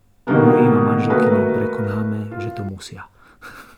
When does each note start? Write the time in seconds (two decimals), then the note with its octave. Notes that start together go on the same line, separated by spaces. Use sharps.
0.27 B2 D3 D#3 G3 A#3 B3
1.10 A3 A#3 F#4 A#4 B4
2.31 F4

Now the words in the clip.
mojím a manželkyným prekonáme, že to musia.